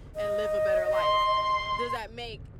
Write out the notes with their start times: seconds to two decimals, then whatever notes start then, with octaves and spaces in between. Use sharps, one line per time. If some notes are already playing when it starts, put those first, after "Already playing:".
0.16 D#5
0.95 C6